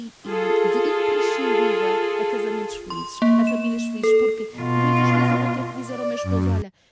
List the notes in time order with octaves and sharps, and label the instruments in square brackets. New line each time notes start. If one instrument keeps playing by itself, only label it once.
[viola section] F4 G#4 A4
[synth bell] C6
A#3
E7
A4
[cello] B2 F4
[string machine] D5
F#2